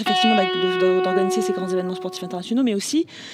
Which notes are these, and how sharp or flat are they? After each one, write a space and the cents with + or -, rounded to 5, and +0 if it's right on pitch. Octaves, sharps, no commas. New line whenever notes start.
F#4 -5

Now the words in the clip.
effectivement d'organiser ces grands événements sportifs internationaux, mais aussi,